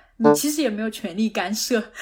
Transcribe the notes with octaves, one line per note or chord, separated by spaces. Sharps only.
D3